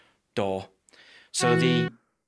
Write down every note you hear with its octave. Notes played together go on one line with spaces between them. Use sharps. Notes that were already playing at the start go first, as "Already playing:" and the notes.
E3 F#4